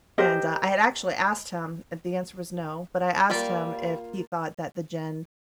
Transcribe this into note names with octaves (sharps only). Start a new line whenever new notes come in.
G4 A#4 C5 D#5
G3 A#3 F4 G4 D5